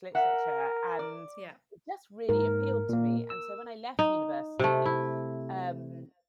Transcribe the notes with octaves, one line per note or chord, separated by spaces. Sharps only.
A#4 E5 F#5
D5
G#2 A#4
A#2 A#3
E6
D#4
C3 A3
E4